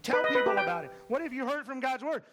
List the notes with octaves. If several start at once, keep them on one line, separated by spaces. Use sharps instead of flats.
B4
D#5
B4
G4
G5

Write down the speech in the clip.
Tell people about it. What have you heard from God's word?